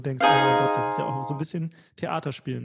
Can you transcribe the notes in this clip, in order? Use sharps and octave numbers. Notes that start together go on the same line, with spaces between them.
D#4 G#4 C5 F5